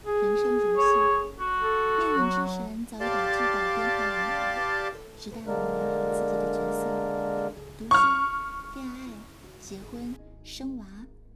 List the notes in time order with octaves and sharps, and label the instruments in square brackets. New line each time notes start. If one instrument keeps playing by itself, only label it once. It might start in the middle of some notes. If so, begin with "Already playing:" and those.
[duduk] G#4
[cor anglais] C#5
F#4
[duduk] A4
F#3
[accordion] G4 D5 F5 A5 C6 D6
D3 G#3 A#3 D4 A#4
[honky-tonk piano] C#6 F6